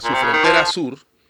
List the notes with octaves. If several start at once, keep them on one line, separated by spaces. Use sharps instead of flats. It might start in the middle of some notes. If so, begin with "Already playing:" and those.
A#2
C3
C#3
D#3
F3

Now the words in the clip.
su frontera sur,